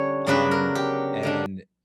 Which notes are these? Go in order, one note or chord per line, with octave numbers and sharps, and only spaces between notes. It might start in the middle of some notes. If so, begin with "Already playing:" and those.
Already playing: D3 G3 C#4 C#5
C#3 F#3 B3 D4 B4
A#4
G4
D3 A#3 D4